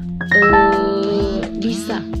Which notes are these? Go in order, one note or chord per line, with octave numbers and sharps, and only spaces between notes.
G#6
A#6
E6
A5